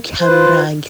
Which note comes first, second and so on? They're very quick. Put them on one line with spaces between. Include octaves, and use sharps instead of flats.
C5 B4 F4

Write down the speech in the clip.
کم رنگ